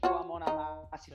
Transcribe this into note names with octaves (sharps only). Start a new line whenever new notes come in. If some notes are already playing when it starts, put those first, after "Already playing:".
F4 F#4 C#5
D#3 D#4